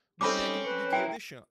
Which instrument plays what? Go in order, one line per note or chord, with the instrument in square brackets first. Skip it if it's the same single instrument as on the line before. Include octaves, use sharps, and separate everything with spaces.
[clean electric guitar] G3 D#4 [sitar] C4 C#4 [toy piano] A4 B5 D6
[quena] B4 [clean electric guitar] C#5
[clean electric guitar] E4 A#4 [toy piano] G5